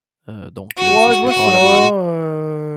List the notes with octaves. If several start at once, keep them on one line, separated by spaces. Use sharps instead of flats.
F#4
F#4